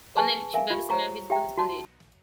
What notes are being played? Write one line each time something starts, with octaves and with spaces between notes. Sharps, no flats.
G#4 B4 G#5 A5 C#6
A#4 E5 F5 G#5
F4 G4
C5 C#5 A#5 C#6
G4 E5 G5 A#5
F#4 A5 C6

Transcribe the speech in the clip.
Quando ele tiver, você me avisa pra eu responder.